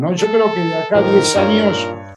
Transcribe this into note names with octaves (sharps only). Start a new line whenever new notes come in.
A4
A2 D#3 F3 G4 A#4
G2 A#2 D#4 F4 C#5